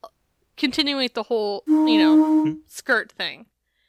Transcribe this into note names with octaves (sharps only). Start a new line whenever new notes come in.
D#4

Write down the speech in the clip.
continuing with the whole, you know, Mhm. skirt thing.